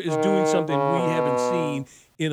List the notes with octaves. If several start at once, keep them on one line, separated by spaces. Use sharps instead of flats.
D#3
C#3
B2